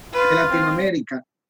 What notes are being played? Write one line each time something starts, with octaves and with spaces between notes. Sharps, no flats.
F4 B4
C4